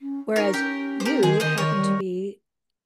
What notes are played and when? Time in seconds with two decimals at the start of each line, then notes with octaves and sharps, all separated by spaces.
0.02 C#4
0.36 D#4 A#4 C#5
0.54 C#4 G4 A#4
1.00 C5
1.06 C4 G4 A#4
1.23 D#3 G#4 C5
1.40 D#3 C5 D#5
1.58 D#3 A#4 C#5
1.75 G3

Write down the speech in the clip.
Whereas you happen to be